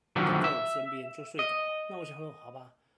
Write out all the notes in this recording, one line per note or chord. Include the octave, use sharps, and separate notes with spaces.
D3 D#3 F3 F#3
E5
D#5